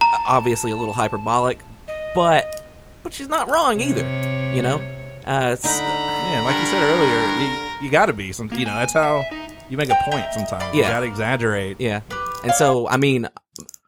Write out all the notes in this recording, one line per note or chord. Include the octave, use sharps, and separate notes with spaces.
A5 A#5
D#5
C3 C#5
D3 D#4 A#5 B5
G2 A#4
A#3
G#5
E5
D#4
C5 G5 A#5
D#5 E5 A#5 G6
D5 B5 C6
A#3 C#6 F6
G4 B4
C#5 D5 F5 C6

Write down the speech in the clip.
obviously a little hyperbolic, but but she's not wrong either. You know, uh, it's Yeah, and like you said earlier, you you got to be some. You know, that's how you make a point. Sometimes Yeah. you got to exaggerate. Yeah. And so, I mean,